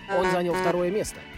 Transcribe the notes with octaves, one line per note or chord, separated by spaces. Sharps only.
G3
F#3
F#3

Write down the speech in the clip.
Он занял второе место,